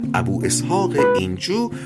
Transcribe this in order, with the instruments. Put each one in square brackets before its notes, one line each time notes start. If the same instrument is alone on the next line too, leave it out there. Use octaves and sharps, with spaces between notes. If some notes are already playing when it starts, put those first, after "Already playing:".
Already playing: [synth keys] A#3
B2
D4
F4
[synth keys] G#3 [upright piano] B4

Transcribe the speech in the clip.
ابو اسحاق اینجو